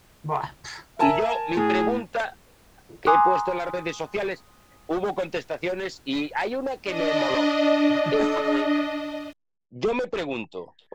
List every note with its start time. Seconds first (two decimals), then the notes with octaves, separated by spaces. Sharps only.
0.99 A#4 E5 G#5 A5
1.57 A2 G#4
3.06 G#5 A#5 C6 D6 D#6 F#6
6.84 D4 D#5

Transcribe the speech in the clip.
Buah. Y yo, mi pregunta que he puesto en las redes sociales, hubo contestaciones y hay una que me moló. Eh, yo me pregunto,